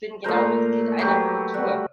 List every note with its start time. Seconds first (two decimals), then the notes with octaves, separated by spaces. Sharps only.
0.24 A#2 A3 A#4 C5
0.99 F#3 A3 G4 B4
1.54 G3 F#4